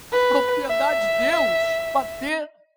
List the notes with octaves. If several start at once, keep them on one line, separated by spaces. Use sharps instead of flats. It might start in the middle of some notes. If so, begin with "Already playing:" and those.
B4
E5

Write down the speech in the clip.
propriedade de Deus para ter